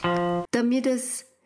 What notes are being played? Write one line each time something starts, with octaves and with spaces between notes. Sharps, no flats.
F3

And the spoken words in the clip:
damit es